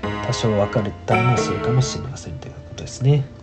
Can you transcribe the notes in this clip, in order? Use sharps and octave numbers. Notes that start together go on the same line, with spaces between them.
G#2
F#3 F#5 E6 D7
D#3 A3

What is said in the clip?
多少分かったりもするかもしれませんということですね。